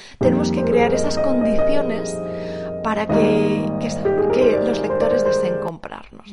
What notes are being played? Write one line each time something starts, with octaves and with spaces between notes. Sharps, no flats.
F2 D#3 G3 A#3 G4
C5
A#4
G#4
A#4
D#5
D#5
D#5
D#5
G#1 G#2 G3 A#3 D#5
G4
G#4
A#4
C5
D5
C5
D5
C5
C5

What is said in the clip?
tenemos que crear esas condiciones para que, que, que los lectores deseen comprarnos,